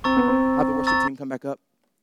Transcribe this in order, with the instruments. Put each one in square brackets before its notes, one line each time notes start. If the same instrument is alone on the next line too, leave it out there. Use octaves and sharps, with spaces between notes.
[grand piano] C4 [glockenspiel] A#5 C#6 E6 A6
[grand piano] B3
C4
[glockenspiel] A#5 C#6 E6 A6